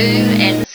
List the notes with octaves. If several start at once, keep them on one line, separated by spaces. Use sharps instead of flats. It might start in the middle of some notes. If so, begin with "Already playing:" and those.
Already playing: A#2 G#3 D#4 A#4 D#5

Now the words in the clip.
and